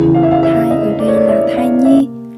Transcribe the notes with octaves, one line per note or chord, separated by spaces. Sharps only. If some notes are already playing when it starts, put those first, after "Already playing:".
Already playing: E2 C#3 E3
F5
E5
F5
E5
D#5
D5
C#5
D5
E5
F5
E5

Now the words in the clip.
Thai ở đây là thai nhi